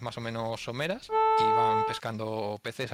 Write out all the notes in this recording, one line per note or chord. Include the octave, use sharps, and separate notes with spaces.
A4